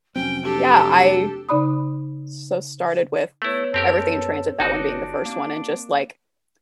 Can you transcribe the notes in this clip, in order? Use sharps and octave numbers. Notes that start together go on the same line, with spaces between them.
F1 F#3 C4 C#4 G5
D4 G4 A4
C#3 D#4 D5 B5 D#6
A3 B3 E4 B4 C#5
F#2 C4 G4 A4 A#4
G1 D4 D#4 F#4
A#3 C4